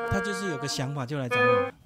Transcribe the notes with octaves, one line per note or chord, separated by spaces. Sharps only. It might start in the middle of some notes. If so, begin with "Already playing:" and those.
Already playing: A#3
B3
C4